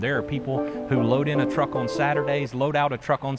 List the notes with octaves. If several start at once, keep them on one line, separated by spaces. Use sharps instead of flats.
D4 A4 D5 G5
B3
D4 A4 D5 G5
B3
D4 G4 C5 E5
B3
D4 G4 C5 E5
E4
A4 C5
E4
A4 C5